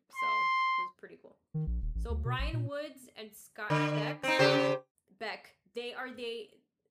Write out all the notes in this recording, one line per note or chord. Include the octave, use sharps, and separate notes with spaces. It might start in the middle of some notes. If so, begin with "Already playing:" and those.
C6
D#3
A#1
D#1
A1
D2
B2
A1
A#2
D3
C4 D#4
C#3 G4 C5